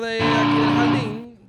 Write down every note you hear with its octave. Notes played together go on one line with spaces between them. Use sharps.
A#2 D3